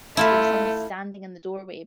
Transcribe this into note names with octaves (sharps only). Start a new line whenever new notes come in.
A3 E4 F4 E5